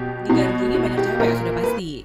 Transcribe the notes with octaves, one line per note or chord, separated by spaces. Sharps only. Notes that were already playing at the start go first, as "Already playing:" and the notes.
Already playing: B2 G4
B2 F#4
F#4
G4
A#2 A#4
B4